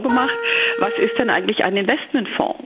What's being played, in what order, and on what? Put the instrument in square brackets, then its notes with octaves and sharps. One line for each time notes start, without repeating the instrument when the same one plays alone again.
[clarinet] A#4 [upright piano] A#5 F#6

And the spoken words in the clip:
gemacht. Was ist denn eigentlich ein Investmentfonds?